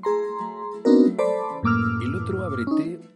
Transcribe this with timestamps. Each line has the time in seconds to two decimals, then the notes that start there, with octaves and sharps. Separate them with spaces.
0.03 G#4 A#5 C6
0.85 B3 C4 D4 D#4 F#4 A#4
1.18 A4 C5 D5 A5 B5 D6
1.63 F#2 A2 A#3 D6 E6 F6
2.67 C#4 D#4